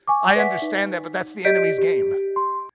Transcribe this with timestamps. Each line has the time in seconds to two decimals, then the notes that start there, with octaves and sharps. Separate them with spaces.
0.08 G#5 C#6 D6
0.36 B4 D5 E5 F#5 B6
0.62 D#4
1.44 G4 D5 D#5 G6 B6 D7
1.78 G4
2.36 C6